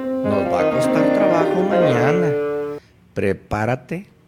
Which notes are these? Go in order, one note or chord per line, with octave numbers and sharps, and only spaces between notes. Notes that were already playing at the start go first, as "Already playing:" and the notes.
Already playing: C4
G#3
G3
F3
D#3
D#3 A#3
C4
D4
D4
D#4
F4
G4
G4
F4
F3 D#4
D#3 A#3
D3